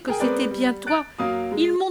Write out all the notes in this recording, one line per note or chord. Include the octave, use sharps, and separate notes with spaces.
G#4 A#4 G5 G#5
G#3 B3 C4 A#4 B4 D5
G3
F#6 A6 D7
F#2 F#3 A#3 F5 D#6
G#3